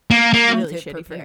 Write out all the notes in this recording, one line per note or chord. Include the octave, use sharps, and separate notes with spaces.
A#3
A#3